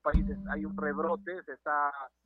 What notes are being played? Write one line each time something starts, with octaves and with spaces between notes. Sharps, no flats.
G3